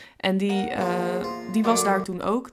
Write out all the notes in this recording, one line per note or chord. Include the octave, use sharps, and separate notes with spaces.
A#3 A#4 C5 F#5
E2 F3
F4
F#2 D3 F#3 B3 D6